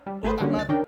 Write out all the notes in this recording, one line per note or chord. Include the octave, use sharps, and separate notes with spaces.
G3
G#1 A3 G#4 B4 C5
D3 F#3 G3 A#3 C#4
C#2 A6
D#3 C#4 D4 A#4 G5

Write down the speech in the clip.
kulo tanglet